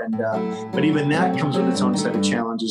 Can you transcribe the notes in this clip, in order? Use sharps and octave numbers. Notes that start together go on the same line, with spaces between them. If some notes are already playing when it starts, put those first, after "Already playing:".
A2
F#3 A3 E4
A2
F#3 A3 E4
C3
F#3 A3 C4
C3
F#3 A3 C4
G2
D#3 A3
G2